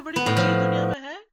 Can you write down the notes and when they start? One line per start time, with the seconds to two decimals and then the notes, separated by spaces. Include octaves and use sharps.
0.16 B3
0.26 A2
0.37 F3